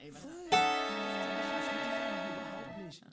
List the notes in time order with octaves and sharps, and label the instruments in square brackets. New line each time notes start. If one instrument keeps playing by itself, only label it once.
[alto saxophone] C#4 [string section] D#4 E5 A5 [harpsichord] A4 [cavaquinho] F#5 D#6